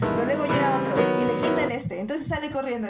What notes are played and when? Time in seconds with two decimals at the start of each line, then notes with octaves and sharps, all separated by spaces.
0.02 G2 D#3 G#3 B3 E4
0.49 C#3 E3 G3 C4
0.95 D#3 F#3 B3
1.43 D#3 F#3 B3 E4